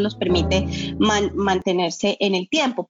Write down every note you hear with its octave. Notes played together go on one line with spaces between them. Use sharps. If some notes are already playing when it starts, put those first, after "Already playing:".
Already playing: A2 B3
E2 C#3 E3 G3 C#4